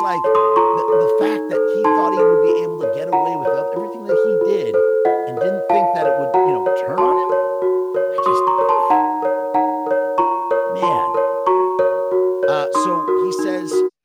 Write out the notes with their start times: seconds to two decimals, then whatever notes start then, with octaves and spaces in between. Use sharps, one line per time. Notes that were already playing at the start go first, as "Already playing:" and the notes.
Already playing: F4 A5 C6
0.24 A4 C#5
0.35 C6 D#6
0.56 F4 A#5 C#6
0.88 A4 C#5
1.21 D#4
1.53 A4 C5
1.84 D#4 A5 C6
2.17 A4 C5
2.49 F4
2.81 A#4 C#5
3.13 F4 F#5 A#5
3.45 A#4 C#5
3.76 F4
4.09 A4 C5
4.41 F4
4.74 A4 C5
5.05 F4 D#5 F#5
5.37 A#4 C#5
5.70 F4 F5 A5
6.02 A#4 C#5
6.34 F#4 F#5 A#5
6.66 A#4 C#5
6.98 F#4 A5 C6
7.29 A#4 C#5
7.62 F#4
7.94 A#4 C#5
8.18 C#6
8.26 F#4 C6 D#6
8.47 A#5 C#6
8.58 A#4 C#5
8.69 A5 C6
8.90 D#4 F#5 A#5
9.22 A#4 C#5
9.54 D#4 F#5 A#5
9.87 A#4 C#5
10.18 F4 A#5 C#6
10.51 A#4 C#5
10.82 F4 A5 C6
11.14 A#4 C#5
11.46 F#4 A#5 C#6
11.79 A#4 C#5
12.11 F#4
12.43 A#4 C#5
12.75 D#4 C6 D#6
13.08 F#4 A#4
13.39 D#4
13.71 F#4 A#4